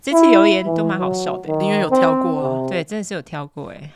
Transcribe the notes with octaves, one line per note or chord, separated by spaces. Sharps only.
E4
E3
F#3
D#3
C4
C3